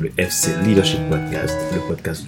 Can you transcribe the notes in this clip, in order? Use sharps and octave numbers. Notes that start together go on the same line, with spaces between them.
G#5
E3
D#3
F#5
C#5
B5
B4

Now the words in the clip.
le FC Leadership Podcast, le podcast